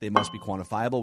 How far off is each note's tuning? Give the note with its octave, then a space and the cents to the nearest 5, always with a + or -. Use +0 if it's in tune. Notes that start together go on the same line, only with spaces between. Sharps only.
C6 +20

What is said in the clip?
They must be quantifiable.